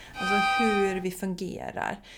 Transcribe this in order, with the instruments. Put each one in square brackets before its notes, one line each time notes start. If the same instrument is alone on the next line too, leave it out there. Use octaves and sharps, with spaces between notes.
[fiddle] G5 D#6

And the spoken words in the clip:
alltså hur vi fungerar.